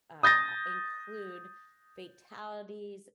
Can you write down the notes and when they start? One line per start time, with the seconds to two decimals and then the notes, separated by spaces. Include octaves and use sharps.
0.23 D#6 G6 A6 A#6